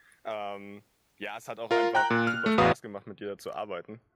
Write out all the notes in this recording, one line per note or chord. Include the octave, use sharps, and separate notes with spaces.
F4 A#4
G5 A#5 F#6
A#2
F6
A3
A1 E2 F#4 B4 F5 D#6